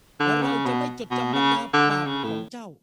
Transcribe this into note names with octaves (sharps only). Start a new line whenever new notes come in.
D3
C#3
B2
B2
C#3
D3
D3
C#3
A2